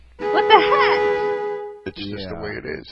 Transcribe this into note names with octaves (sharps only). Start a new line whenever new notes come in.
G#4 B4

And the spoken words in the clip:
What the heck? It's just the way it is.